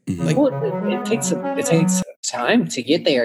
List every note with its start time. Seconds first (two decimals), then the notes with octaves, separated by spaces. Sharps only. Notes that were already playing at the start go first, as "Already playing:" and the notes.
0.18 C#3
0.28 E3
0.39 C#3
0.50 C#3
0.60 E3
0.70 F#3
0.81 G#3
0.91 B3
1.02 G#3
1.12 C#3
1.22 F#3
1.32 F#3
1.43 C#4
1.54 C#4
1.65 B3
1.75 F#3